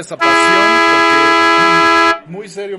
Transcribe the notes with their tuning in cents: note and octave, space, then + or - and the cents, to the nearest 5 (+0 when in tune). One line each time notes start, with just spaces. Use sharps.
E4 +20 G#4 +0